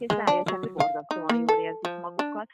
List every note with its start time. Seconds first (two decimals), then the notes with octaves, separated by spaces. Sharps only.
0.10 G#3
0.27 D4
0.48 F#3
0.80 F5
1.11 D#4
1.29 A#3
1.49 A4
1.85 F3
2.19 D4